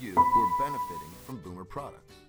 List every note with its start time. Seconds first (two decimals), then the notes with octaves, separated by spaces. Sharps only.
0.17 B5